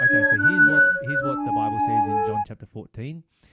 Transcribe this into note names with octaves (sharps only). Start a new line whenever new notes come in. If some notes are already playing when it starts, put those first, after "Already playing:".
Already playing: C#5 G#6
D4
D4 F#6
C#5
C#5
F#6
D4 E6
G#5
D4
D4
A4